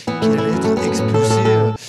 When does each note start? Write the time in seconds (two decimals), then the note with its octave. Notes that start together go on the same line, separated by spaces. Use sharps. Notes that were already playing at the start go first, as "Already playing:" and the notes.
0.07 E3 B3
0.22 A3
0.30 E3
0.38 E4
0.53 F#2
0.64 A3
0.77 F#2 B3
0.87 B3
0.99 A2 B3
1.14 A4
1.22 A2
1.30 A4
1.45 A2 A4